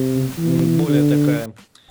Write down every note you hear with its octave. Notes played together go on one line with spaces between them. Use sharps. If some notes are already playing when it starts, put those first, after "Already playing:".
Already playing: C3
E3
D3